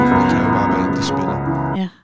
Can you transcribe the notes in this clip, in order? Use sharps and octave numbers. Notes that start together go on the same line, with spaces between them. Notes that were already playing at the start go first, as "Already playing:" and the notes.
Already playing: C#2 B3
F#2
E3
E3
F#2
C#2
C#3
C#2
E3